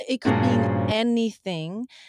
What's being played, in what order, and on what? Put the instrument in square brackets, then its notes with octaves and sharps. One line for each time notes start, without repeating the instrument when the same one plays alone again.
[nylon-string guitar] G2 A#2 C#3 F3 F#4 G#4